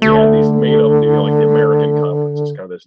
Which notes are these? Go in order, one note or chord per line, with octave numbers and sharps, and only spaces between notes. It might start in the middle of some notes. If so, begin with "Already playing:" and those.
D3 A3